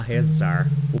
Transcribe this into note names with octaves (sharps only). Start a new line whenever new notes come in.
D#3
C#3